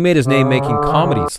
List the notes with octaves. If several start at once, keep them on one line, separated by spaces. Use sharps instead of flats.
C3
C#3
D3
D#3
C#3
D3